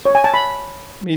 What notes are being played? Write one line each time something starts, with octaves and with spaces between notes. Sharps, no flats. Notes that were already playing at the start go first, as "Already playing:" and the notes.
C#5
G#5
A5
B5